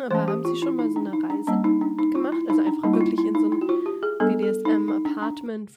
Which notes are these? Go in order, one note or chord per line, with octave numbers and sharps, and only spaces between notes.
E3 A3 C#4 C5
G4
F4
E4
D#4
D4
D#4
D4
G3 A#3 C#4 D4
D#4
D4
D#4
F4
E4
D#4
D4
G3 A#3 C#4 D#4
F4
E4
E4
D#4
E4
F#4
F4
G4
G#4
G3 B3 D4 A4
A4
D#4
D#4
D4
D4